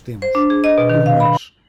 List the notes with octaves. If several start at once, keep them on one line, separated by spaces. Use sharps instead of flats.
C5
D4
G#4
D#5
B2
D#3
F5
B5